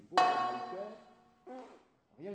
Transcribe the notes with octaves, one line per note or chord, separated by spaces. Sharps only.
A#3 F#4